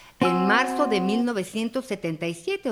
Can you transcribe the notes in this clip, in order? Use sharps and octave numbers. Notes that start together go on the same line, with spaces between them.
C4 F#4 G#5 C6 E6